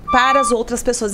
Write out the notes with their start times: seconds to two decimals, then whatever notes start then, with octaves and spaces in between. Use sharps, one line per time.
0.08 D6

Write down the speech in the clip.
para as outras pessoas.